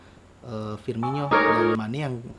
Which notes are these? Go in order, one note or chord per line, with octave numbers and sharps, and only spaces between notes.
G#5 C#6 E6
D#4 A4 A#4 C#5 D6 D#6
F4 A4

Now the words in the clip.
eh, Firmino dan Mane yang